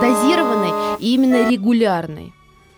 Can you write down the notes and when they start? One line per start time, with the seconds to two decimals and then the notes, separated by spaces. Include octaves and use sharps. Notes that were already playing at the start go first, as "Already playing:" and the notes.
Already playing: G#3 D4 G#4
1.31 F#4 A4 E5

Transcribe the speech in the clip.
дозированной и именно регулярной.